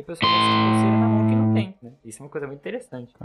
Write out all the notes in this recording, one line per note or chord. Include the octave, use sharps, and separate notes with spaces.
A2 C6